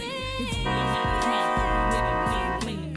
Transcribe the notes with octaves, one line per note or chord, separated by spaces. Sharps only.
A#3 D#4 F#4 C5 D#5 B5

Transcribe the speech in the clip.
It's only a matter of time for we lit and bling bling.